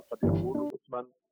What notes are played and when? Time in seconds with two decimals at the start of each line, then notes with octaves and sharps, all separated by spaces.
0.23 G1 G2 E3
0.55 D4